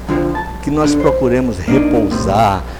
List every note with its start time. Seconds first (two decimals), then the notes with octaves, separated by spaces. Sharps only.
0.09 F2 D3 F3
0.35 A5
0.84 D3
1.00 C5
1.68 A#3 D4 D#4
2.10 F#2 A2 C3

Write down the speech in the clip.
que nós procuremos repousar,